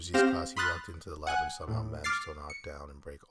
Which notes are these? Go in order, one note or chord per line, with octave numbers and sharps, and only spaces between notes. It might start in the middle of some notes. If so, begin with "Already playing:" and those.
C4 G4 F5 A#6 E7
B5 C6 D#6 F6 F#6 A6
F#5 G#5 F#6
A2
D6 F6 A6 C7
C#7